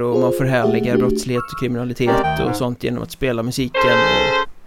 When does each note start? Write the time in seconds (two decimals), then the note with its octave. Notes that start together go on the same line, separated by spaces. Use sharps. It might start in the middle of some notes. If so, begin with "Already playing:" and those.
0.12 F4 G#4 C5
0.61 A3 G4 G#4 E5 F#5
0.91 A3 D4 F#4 G4
1.36 C#6 E6 F6
2.07 G#3 C4 C#4 G4 A#4 D5
2.24 D2 D#3 G5
2.45 G#2
3.75 C#4 G#4 A4 C5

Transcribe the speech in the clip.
och man förhärligar brottslighet och kriminalitet och sånt genom att spela musiken och,